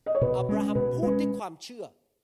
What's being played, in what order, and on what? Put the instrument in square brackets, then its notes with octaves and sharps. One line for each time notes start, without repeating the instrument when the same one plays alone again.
[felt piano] D#5
C#5
[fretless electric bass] B2 [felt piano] B4
[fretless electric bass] G#3 C#4
[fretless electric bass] B2 [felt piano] B4
[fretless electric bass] G#3 C#4 [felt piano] B4